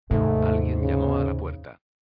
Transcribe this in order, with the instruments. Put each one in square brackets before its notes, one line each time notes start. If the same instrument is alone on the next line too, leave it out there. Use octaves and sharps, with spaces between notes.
[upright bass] D#2 C3 [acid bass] G#2 [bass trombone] A3
[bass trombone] C#3